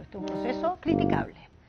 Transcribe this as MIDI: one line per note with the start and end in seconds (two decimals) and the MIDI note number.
0.19 0.66 55
0.19 0.66 63
0.87 1.18 31
0.87 1.20 45
0.87 1.20 58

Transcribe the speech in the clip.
Este es un proceso criticable.